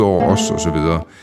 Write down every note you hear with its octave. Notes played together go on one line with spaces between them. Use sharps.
A#3
A3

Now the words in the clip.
over os og så videre.